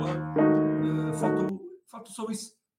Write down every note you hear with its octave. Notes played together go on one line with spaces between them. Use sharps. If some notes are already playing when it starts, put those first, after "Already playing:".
Already playing: D#2
D#3 A3 D#4 F#4
D#2
D#3 A3 D#4 F#4